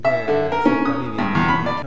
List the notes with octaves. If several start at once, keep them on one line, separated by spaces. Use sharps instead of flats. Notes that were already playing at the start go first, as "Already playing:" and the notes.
E5
D3
A#4
C#4
D#6
G2
E2
B5
D5